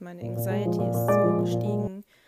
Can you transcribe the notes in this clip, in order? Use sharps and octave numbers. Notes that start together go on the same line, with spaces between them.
A#2
A#2
G#3
F3
A#2
A#2
G#3 D5
F3
A#2
A#2
G#3